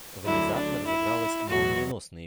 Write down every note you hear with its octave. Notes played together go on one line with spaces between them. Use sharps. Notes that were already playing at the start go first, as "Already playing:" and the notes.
D2 D3 F#3 E4
D4
E4
E2 B2 F#3 F#4